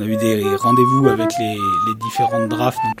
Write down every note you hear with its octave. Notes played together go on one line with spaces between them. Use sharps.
C#5
G4
C#6
G4
E4
F5
D#6
C6
G5
C#5
D#4
A5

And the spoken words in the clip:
a eu des rendez-vous avec les, les, différentes drafts, donc